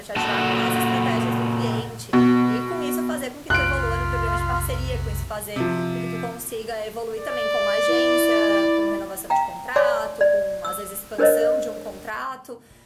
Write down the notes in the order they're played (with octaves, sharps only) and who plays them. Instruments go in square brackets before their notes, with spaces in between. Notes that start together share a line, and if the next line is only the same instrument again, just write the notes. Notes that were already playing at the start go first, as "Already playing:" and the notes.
[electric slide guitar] A#2 F#4 A4 A5
[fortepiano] B2
[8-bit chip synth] B1 F2 C3 [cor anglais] F4 [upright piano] F#6 D7
[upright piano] C3 F3
[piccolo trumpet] D5
[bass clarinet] E4
[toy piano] F5 G5 A#5
C#5 D5 F5 G#5 C6 D6
D5
E6
D4 A#4 C5 C#5 D#5